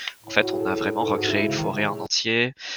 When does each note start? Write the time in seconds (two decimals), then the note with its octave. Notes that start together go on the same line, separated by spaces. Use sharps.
0.22 A2
0.41 F#4
0.53 G#4
0.61 A4
0.99 G#2 A4
1.09 G#4
1.18 F#4
1.29 E4
1.38 G#3
1.48 C#3
1.57 D#3
1.66 C3
1.76 A2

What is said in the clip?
En fait, on a vraiment recréé une forêt en entier.